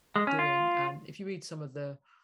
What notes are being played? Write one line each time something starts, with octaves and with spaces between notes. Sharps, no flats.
G#3
C#4
F4